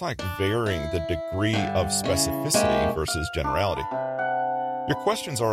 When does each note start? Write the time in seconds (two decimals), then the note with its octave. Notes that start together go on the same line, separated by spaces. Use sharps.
0.19 D4
0.66 E4
1.53 G2 D3
2.04 C#3 E3
2.54 G#3 A#3 C4 C#4 E4 G4
3.08 F5
3.44 D4
3.77 B5
3.91 C3
4.19 F#5
4.91 B5